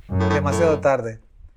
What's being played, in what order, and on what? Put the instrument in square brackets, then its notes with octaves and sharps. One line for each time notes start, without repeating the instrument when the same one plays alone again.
[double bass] F#2
[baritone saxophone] A2
A2
A2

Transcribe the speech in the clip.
demasiado tarde.